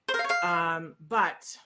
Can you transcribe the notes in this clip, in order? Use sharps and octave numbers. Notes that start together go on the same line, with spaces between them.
C5
A#4
F5
C#5
F5